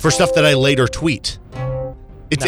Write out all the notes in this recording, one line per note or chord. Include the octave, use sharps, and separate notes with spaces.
C4 E4
C3 C#4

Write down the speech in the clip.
For stuff that I later tweet. It, No.